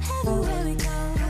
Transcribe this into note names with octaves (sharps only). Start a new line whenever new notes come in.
B2 A3
D#3